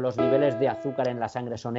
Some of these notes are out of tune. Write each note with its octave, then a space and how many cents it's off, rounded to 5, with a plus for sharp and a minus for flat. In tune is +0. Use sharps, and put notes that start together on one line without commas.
E4 +0 G#4 -45